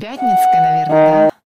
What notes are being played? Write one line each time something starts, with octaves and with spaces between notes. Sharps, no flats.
F#5
D#3